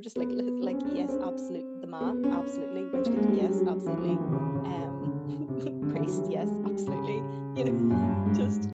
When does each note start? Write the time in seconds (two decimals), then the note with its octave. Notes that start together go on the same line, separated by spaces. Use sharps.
0.16 B3
0.62 C4
0.73 C#4
0.85 D4
0.97 C#4
1.08 C4
2.01 B3
2.24 C#4
2.93 C4
3.05 A#3
3.16 G#3
3.28 G3
3.40 F#3
3.49 G3
3.58 F#3
3.86 E3
3.98 F3
4.08 E3
4.21 D#3
4.27 C3
4.32 C#3
4.55 C#3
4.78 C#3
5.01 D3
5.25 C#3
5.48 C3
5.82 D3
5.94 E3
6.06 F#3
6.17 G3
6.40 G#3
6.64 G3
6.87 C#3
7.56 C3
7.68 A#2
7.79 A#2
7.91 F#2
8.02 G2
8.26 G#2